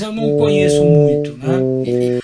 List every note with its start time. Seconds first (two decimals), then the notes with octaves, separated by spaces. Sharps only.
0.20 D3
1.45 C3
1.87 B2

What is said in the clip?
eu não conheço muito, né? E, e,